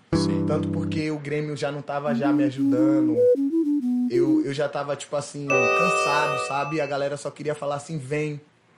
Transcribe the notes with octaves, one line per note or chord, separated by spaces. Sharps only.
G2 E3
A#3
D4
C#4
D#4
B4
C#4
E4
D4
B3
F4
D#4
F2 G4 B4 C#5 D#5 F#5 D6 E7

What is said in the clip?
Sim. Tanto porque o Grêmio já não estava já me ajudando. Eu, eu já estava tipo assim, cansado, sabe? A galera só queria falar assim, vem.